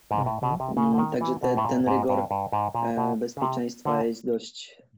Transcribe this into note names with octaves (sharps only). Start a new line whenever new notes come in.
G#2
A2
B2
C3
C#3
D3
D#3
E3
B2
A2
A#2
G#2
G2
G2
G#2
A#2
B2
C#3
C3
D3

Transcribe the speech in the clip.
Mhm. Mm, także te, ten rygor e, bezpieczeństwa jest dość,